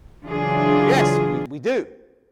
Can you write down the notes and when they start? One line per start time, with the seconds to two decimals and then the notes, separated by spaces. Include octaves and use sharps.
0.23 C#3 E3 F#3 D4 F4 G#4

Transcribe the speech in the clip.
Well, yes, we, we do.